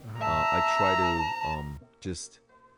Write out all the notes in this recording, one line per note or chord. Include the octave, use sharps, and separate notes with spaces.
E5 A5 A#5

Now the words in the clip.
uh I try to um, just